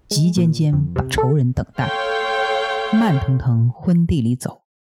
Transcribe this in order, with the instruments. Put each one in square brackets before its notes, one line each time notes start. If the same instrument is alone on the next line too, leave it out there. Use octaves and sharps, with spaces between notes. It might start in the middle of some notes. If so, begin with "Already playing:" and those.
[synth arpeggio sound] G#3
A#2
F2
C3
A4
[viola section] A4 C#5 F5 G5 C6